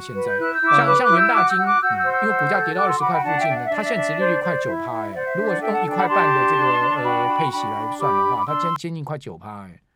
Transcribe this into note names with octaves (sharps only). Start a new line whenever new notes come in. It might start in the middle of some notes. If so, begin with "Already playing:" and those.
Already playing: F#4
B4
G6
E4 F#6
E6 G6
E4 D6
E6
B4 D6 F#6
D6 F#6
E4
E6 G6
F#4 D6 F#6
E6 G6
F#4
D6 F#6
F#4 E6 G6
E6 G6
C5
E6 G6
F#4
A4
F#4 D6 F#6
C6 E6
F#4 B5 D6
G5 B5
D4 F#5 A5
E5 G5
D4
F#5
E5
D4 D5
E5
D4
C5 D5
C5
E4 E5
E4
E5
C5 D5 F#5
E5
D4 E5
D5 F#5
A4 E5 G5
F#5 A5
D4 G5
F#5 A5
B5
G4 A5 C6
D4
D4
D4
A5
F#4 G5 B5
F#4
D4 G5 B5
D4
G4 B5 D6
D4
D6
D4 C6 E6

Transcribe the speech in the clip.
现在像像元大金，嗯，因为股价跌到二十块附近呢，它现在殖利率快九趴，哎，如果用一块半的这个呃配息来算的话，它将接近快九趴，哎。